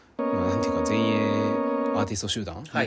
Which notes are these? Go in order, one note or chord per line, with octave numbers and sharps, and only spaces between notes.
A#3 B3 C#4 A#4 C#5 D#5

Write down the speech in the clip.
まあなんていうか前衛アーティスト集団みはい。